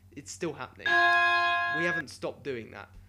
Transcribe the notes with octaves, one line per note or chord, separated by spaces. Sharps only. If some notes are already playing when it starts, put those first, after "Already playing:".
F4 G#5 G#6